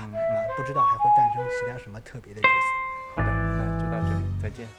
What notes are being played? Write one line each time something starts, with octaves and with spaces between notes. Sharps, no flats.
E5
C5
C#6
G#5
B4
C5
G#1 E3 D5
F#1